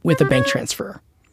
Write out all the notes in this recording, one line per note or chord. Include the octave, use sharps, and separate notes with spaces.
C5
G4
C#5